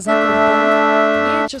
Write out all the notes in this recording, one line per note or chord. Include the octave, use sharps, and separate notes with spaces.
A3 D4 E5